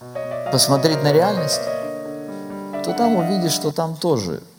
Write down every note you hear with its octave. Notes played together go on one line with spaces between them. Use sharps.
B2
C#5 D#5
B2
D5 E5
F#3 D#5 F5
D5 E5
B2
C#5 D#5
B2 A#4 C5
B4 C#5
B2
C5 D5
B2 C#5 D#5
D5 E5
A#3
C#5 D#5
D3
D3
G3
G3
D3 D5 E5
E5 F#5
D3
E5 F#5
D3 D#5 F5
G3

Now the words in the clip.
посмотреть на реальность, то там увидишь, что там тоже